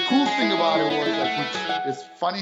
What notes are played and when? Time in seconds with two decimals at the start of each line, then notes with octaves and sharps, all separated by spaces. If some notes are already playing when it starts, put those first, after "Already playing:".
Already playing: F#4
0.10 C#4
0.25 G#3 G#4
0.41 E4
0.58 C#5
0.74 E4
0.90 B3 E4
1.02 A3 E4
1.13 G#3
1.22 A3 F#5
1.38 B4
1.54 F#3 G#4
1.65 E3 F#5